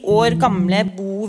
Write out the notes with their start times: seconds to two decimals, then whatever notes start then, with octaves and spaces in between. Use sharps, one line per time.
0.10 E3
0.28 E3
0.46 F#3